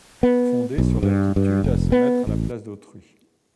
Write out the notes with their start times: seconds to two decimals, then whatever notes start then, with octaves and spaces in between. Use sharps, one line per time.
0.23 B3
0.78 B1
1.03 G2
1.36 G2
1.64 F1
1.92 B3
2.27 A1